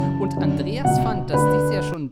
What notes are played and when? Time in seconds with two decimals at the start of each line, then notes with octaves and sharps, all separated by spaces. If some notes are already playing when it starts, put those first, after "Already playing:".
Already playing: F#2 C#3 E3 A5
0.37 F#2 D3
0.85 C#2 B2 F#5
1.33 D2 D3 B4